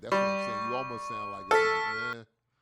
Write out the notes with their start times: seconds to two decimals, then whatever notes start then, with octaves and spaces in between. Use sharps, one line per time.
0.12 G3 C#6
1.51 A4 F6 B6